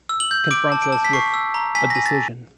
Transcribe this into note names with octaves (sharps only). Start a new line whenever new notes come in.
E6
F#7
G6
D6 D7
A5
D7
A5
B6
C#6 C7
E6
A#5
G#5 B6
G#5 A#6
A6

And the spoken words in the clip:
confronts us with a decision.